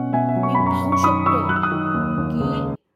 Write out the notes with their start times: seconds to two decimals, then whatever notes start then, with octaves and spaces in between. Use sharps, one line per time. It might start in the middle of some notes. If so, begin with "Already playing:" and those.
Already playing: B2 C#4 F#5
0.13 B2 E5 G#5
0.29 E5
0.36 F#3
0.43 C#6
0.55 F#2 B5
0.66 A#5 C#6
0.81 F#2
0.92 C#6
1.03 D#3 B5 D#6
1.26 D#3 C#6 E6
1.49 F#3 F#6
1.56 E6
1.63 D#6 F#6
1.72 D#3
1.94 D#2
2.18 D#2
2.40 C#2